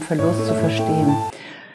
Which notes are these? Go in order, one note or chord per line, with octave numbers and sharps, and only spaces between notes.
A2 C#5
A3
E5
A2
A3 G5
A2
A5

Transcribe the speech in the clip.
Verlust zu verstehen.